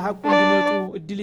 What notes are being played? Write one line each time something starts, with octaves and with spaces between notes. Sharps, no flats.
D4 D5